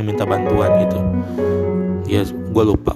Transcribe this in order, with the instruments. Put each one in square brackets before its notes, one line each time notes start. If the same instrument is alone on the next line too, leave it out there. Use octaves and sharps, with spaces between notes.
[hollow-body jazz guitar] G#4
B3
F#4 B4
F#2
G#4 C#5
F#3 B4 D#5
F#2
B3
F#2 G#4 C#5
F#3
F#2
B3
F#2